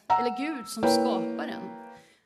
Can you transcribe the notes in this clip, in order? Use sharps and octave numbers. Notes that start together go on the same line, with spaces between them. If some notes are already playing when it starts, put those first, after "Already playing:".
F#5 A#5 E6
A#3 E4 B4 C#5 G5